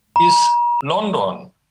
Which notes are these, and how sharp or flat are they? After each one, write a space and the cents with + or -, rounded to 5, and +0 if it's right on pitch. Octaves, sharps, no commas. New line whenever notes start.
A#5 +45